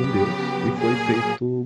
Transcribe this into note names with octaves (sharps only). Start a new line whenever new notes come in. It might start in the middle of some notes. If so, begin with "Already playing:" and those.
Already playing: C#3 F#3 B3 G4
A#2 F#3 A#3 G#4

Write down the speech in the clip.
um deus e foi feito